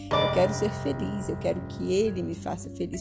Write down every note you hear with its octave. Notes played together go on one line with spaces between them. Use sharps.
F1 G#3 D5 B5